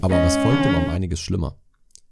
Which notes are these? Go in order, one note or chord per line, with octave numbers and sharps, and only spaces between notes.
G#2 C#4 D#5
B1 E2 D3